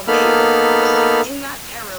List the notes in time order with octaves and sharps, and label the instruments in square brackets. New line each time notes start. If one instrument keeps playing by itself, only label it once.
[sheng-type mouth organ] A#3 B3 D#4 A4 B5 F6